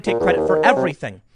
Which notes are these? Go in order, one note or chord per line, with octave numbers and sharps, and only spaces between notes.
A#2
E2
D#2
D#3
C#4
C3